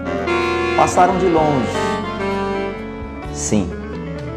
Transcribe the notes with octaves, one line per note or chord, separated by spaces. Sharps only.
F2 G3
F#3 A#3 C#4 F4
F#3 A#3 C4
G3 A3 D4 G4 G#4 D#5
F4
G3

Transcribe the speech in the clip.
Passaram de longe, sim,